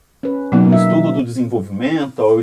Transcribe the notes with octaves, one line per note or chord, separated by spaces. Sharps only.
C#4 B4
B2 F#3 A#3 B3 D#4
E5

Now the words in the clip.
no estudo do desenvolvimento